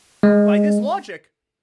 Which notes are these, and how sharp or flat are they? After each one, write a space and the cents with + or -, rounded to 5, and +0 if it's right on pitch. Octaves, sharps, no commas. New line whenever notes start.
G#3 -10